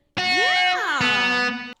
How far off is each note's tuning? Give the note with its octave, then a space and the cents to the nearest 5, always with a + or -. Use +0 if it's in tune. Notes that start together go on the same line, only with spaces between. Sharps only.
F#4 -25
B3 -5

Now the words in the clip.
yeah,